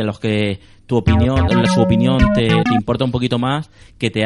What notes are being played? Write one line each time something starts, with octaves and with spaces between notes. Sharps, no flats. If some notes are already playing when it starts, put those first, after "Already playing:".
F2
F2
F#3
F#3
G#3
E3
B3